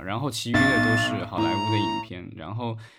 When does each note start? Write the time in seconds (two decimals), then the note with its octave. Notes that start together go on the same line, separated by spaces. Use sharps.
0.54 B1 A6
1.38 A2 A#5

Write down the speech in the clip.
然后其余的都是好莱坞的影片，然后